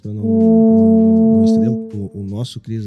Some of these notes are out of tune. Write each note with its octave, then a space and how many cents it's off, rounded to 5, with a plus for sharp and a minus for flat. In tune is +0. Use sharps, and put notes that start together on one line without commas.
A3 +25